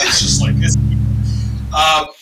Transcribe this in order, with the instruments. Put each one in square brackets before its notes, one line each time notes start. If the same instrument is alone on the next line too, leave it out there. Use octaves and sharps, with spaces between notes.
[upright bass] C#2 G3 [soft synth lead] A2